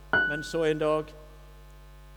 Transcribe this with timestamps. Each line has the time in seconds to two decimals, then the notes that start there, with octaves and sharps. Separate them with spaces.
0.13 F#6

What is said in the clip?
Men så en dag